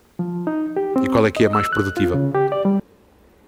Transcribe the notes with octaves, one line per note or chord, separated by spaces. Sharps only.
F3
D#4
G4
C4
D#5
E6
F#6
F4
C#3
G4
D5
G3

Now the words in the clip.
E qual é que é mais produtiva?